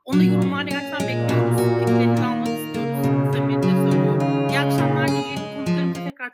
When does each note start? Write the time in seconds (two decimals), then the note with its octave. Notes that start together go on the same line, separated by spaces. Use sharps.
0.12 A#2 F#3
0.42 G#2
0.71 C#4
0.99 A#2 G#3
1.29 B2
1.58 F#4
1.87 A#3
2.17 D#3
2.46 A#4
2.74 C#3 A#3
3.04 B2
3.33 B2
3.63 F#3
3.91 D#3
4.20 F4
4.49 G#3
4.78 A#2
5.08 G#4
5.36 G#3
5.66 F3
5.95 F3